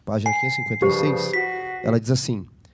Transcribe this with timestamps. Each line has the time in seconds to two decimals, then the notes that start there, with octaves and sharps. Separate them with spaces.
0.26 G#5 C7
0.82 G2 C#3 F3 G4 C5
1.34 F#4 B6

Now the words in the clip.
página 556, ela diz assim: